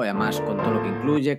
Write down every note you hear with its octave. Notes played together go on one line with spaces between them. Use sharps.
E2 D3 F3 A3
A#4 D5
A1 A2 F3 A#3 A4 C5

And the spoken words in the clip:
además con todo lo que incluye,